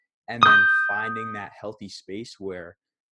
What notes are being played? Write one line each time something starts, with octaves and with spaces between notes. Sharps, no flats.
D#6 G6